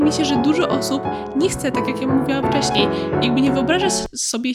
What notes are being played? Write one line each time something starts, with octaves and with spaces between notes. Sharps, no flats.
E2 B2 F#3 A3
F#5
A5
D2 C#3 G#3 G#5
B4
D5
A2 F#3 A3 E5
F#5
D2 D3 G#3 G#5
C#2 B2 F#3
G#2 E3 A3 B5
D2 C#3 E3 A3
C#2 B2 A3 A5
G#5
F#5
G#5
F#2 E3 G#3
D2 D3 F#3 A3
D2 C#3 F#3
F#3 A3 G#5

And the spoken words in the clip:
mi się, że dużo osób nie chce, tak jak ja mówiłam wcześniej, jakby nie wyobraża sobie